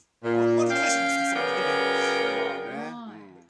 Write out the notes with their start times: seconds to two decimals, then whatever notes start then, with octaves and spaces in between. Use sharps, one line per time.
0.24 A#2
0.71 C#4 F5 G5
1.35 C#3 F#3 B3 A#4 D5 G5